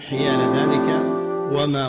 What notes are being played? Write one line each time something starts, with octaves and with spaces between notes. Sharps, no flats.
A2 F3 C4 D4 G4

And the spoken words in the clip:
حيال ذلك وما